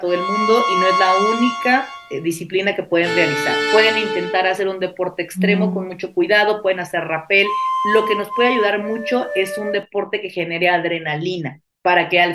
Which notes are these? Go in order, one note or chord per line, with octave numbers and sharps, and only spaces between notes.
F5 C#6
D4 A4
F#3
C6
C6
D5